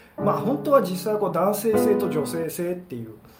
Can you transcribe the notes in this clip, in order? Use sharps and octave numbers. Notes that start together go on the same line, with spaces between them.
D3 G#3 D4
G#3 B3 F4 B4